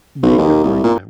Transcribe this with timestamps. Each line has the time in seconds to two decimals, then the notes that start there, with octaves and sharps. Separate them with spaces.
0.23 B1
0.38 D#2
0.64 C2
0.84 A#2